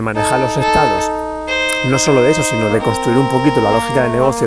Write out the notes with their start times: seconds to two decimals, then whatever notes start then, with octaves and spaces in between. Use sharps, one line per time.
0.15 D#4 A4
0.60 A4
1.48 C5
1.92 D#4 C5
2.69 A#3
2.80 C4 A#4
3.68 A#3
3.99 A3
4.21 C4
4.28 A#3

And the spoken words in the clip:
manejar los estados, no solo de eso, sino de construir un poquito la lógica de negocio,